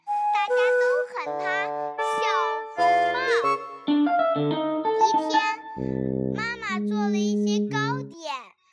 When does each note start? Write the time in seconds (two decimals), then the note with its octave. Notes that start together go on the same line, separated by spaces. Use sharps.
0.08 G#5
0.49 B4
1.26 D3
1.99 A4 D5
2.78 E2 F4 F5
3.27 A#4
3.43 C#3 C#6 E6
3.88 D4
4.06 F5
4.19 E5
4.36 D3
4.52 D#4
4.85 A4
5.01 A5
5.14 D#4
5.34 A5
5.77 C2
6.70 G#3
7.70 C#3